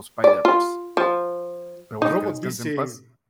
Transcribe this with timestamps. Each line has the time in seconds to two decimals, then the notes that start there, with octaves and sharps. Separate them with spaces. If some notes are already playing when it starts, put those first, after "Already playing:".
0.24 D5
0.45 F4
0.97 F3
2.02 D#4